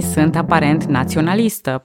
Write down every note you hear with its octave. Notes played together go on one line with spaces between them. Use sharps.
F2 F3
F3
C3
D#3 F#3
F2 F3 G#3
C3
F2
C3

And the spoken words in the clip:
sunt aparent naționalistă,